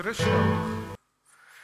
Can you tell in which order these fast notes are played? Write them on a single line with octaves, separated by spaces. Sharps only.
E3 G2 A3